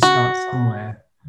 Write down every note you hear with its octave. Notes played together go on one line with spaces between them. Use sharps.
F#4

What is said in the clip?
starts somewhere.